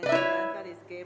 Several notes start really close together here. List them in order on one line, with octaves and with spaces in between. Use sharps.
B4 D5 E5 E4 C#5